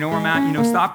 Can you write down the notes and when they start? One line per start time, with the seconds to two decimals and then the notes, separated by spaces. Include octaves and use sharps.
0.11 G#3
0.35 C#4
0.58 A#3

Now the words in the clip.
know where I'm at. You know, stop